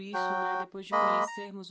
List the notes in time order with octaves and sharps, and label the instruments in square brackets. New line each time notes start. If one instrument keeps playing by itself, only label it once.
[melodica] F#3 F#4 G5
G#3 A#3 D#5 B5
A#5